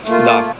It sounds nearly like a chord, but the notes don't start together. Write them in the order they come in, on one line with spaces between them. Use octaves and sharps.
A3 A#3 F4